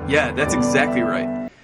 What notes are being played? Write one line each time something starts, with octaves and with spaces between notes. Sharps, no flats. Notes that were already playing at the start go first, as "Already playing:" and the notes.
Already playing: E2 D3 G3 B3
E2 D3 G3 B3 D5
E5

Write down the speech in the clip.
Yeah, that's exactly right.